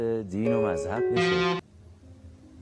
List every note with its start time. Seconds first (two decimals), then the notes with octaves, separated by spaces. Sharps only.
0.45 G#4 C#5
0.96 F#4
1.16 F3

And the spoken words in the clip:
دین و مذهب بشه.